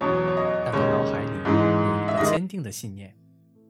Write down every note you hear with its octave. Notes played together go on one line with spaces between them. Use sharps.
E2 B2 F#3 C#5
C#5
D#5
D#2 C#3 G#3 C#5
G#2 E3 G#3
E5
D#3 G#3 D#5